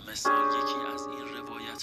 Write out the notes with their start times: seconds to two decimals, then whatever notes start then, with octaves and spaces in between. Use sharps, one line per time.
0.25 C#4 D4 G4 G#4